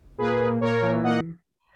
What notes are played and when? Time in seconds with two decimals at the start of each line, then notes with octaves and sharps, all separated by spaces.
0.18 A#2 A#3 G#4 B4
0.61 A#2 A#3 A#4 C#5
1.03 A#2 A#3 D#5 F#5